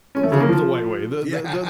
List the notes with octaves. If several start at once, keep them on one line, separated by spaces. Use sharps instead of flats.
C#4
A3
C#3
A#3
F3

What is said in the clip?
the, the white way, the, the, the,